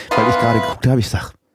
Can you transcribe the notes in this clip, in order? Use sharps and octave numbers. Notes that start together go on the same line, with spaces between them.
E3 B3 F4 B4